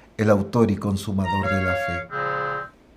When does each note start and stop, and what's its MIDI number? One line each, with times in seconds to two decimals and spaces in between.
1.25 1.38 82
1.44 1.98 73
1.44 1.98 77
2.11 2.62 46
2.11 2.62 49
2.11 2.62 53
2.11 2.62 56
2.11 2.62 60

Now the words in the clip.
el autor y consumador de la fe.